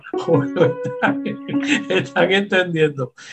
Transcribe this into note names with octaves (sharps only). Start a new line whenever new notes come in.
F#4
C#4
B4
C#4
C#4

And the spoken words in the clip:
o están, están, entendiendo.